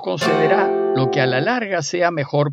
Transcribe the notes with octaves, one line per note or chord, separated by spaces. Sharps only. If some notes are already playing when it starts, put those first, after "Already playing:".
F3 A3 F#4 G4